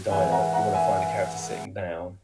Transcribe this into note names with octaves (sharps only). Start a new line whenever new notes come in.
G#2 E3 E5 G#5
F#5 A#5
F#5 A#5
E5 G#5